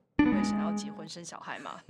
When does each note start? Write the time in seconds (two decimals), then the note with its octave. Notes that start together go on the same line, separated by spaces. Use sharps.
0.19 D4
0.26 B3
0.32 G#3